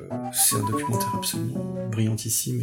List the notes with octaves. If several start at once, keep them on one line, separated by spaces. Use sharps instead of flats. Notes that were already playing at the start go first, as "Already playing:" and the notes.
B2 E5
G5
G5
C#3 C#6
B5
D3 C#6
B5
G3 B5
F#3
E3
F#3
C#5